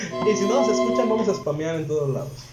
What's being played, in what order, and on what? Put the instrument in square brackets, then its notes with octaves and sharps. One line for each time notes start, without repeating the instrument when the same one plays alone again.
[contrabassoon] B2 [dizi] E5 [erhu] C6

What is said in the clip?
Y si no nos escuchan, vamos a spamear en todos lados.